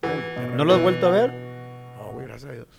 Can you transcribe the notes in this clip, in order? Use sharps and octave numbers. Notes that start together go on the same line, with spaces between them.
E3 F#4
B2
B2 E3
F#4